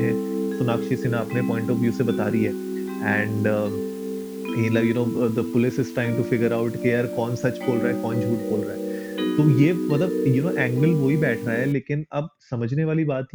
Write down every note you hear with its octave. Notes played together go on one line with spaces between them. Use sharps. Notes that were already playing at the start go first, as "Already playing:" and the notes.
Already playing: G3 C4 E4 A4
G#4
G3 C4 E4
F#4
G3 C4 E4 G4
A4
B3 E4
F#3 A#3 D4 F4 D5
D5
G3 A#3 D#4 F#4 C#5
C#5
B4
A#4
F#3 B3 D#4 F#4 G#4
A#4
A4
G3 B3 D4 A#4
G#4